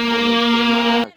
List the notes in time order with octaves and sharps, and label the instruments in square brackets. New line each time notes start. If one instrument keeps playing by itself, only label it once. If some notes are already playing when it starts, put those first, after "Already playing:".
Already playing: [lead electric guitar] A#3